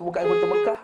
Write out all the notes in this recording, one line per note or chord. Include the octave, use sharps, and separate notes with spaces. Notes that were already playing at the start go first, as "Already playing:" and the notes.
G#4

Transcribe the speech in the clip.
pembukaan kota Mekah